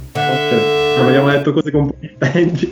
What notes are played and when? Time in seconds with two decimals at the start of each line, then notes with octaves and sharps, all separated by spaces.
0.15 D3 E5